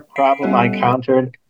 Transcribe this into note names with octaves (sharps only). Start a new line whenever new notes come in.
F5 B6 C7 D7
G3 B3 G4 A4 D#5 F#5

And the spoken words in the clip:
problem I encountered